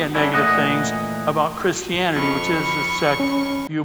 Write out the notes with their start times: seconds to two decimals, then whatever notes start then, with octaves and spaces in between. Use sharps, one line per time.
0.15 D3 G3 C#4 D4 E4
0.34 A#2 E3 A3 C4 D#5 F#5
2.16 F2 B5 C#6
3.20 C#4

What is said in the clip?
of negative things about Christianity, which is the sect you